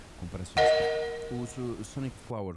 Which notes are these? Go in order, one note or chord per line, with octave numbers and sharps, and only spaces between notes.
A#4 D#5 F#5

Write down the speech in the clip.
comparações. O Sonic Flower,